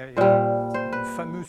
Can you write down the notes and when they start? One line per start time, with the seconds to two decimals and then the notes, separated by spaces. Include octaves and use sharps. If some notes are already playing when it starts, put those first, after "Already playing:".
0.17 A#2 G3 C5
0.74 C5
0.93 B4